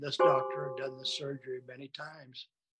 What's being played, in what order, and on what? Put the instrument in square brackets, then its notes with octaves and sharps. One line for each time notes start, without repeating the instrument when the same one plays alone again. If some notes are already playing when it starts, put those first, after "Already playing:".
[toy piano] F#4 G4 C5 G#5 C6 D6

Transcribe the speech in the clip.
This doctor had done the surgery many times.